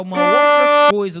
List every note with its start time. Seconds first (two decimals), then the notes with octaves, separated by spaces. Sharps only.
0.16 D4